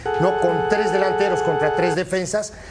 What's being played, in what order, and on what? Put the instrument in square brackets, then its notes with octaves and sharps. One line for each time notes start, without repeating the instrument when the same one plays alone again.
[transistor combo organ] G#4 A4 F#5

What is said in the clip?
no con tres delanteros contra tres defensas.